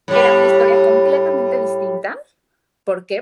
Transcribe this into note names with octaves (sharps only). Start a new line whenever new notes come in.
A2 G3